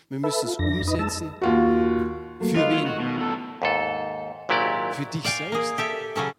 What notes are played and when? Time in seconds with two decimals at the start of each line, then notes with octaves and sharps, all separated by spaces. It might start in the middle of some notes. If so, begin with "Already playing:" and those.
0.24 A4 B4 E5
0.44 F4
0.59 F2 D4 A#6
0.87 D#4 B4 D#5
0.99 G#3 A5 E6
1.42 D#2 F4 F#4
2.40 F#3 A3 A#3
2.56 D#3 G#3 D4 F4 B4 D#5
2.70 F#3 A3 B3
2.86 F#4
3.00 B2
3.17 E2 A4
3.62 D#2 G#2 A4
4.49 G#1 A#2 F#3 E4 G4 D5
5.24 D5 F5 G5 G#5
5.52 A#3 G#4
5.78 G4 A4 E5
6.15 C#3 F#3 C#4 A4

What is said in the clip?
Wir müssen es umsetzen. Für wen? Für dich selbst